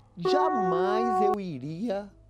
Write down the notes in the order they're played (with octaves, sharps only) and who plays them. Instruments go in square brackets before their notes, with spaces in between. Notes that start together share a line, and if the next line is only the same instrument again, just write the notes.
[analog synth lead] F#4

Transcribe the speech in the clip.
Jamais eu iria